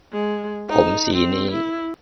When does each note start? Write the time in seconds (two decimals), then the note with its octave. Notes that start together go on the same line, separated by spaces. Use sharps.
0.13 G#3
0.70 D#4
1.13 C4
1.52 E4